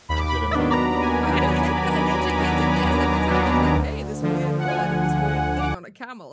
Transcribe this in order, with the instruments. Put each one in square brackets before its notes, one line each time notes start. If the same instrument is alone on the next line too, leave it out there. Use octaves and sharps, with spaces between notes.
[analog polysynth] D#2 B5
D6
B5
B5
D#3 F#3 B3 D4
A#5
A#5
D#2 G#5
D#3 F#3 B3 D4
D#2
D#3 F#3 B3 D4
D#2
D#3 F#3 B3 D4
D2
D3 F3
F#5
D2 G#5
D3 F3
D6